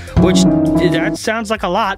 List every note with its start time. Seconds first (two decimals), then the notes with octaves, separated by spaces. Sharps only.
0.16 E3 F#3 E4
0.33 C#4
0.45 D#3 D#4
0.75 E3 E4